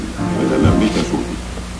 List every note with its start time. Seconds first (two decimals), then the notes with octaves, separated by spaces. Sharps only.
0.18 A2 F3 D4 F4
0.35 D#4 G4
0.51 D#4 G4
0.67 A#2 F3 D4 F4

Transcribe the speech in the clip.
Là. Euh, La marmite a sauté.